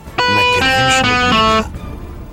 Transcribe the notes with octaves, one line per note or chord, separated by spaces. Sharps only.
B4
C4
B3
A3